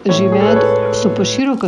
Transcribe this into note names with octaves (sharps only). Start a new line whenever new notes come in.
A2 C#5
G#4
A4
B4
G#3 C#5
A2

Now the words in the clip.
живеат со пошироко